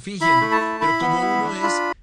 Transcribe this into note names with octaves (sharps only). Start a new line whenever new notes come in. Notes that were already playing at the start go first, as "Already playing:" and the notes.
E4 B5
A3
A5
E4
E4 B5
B3
E4
D4
F4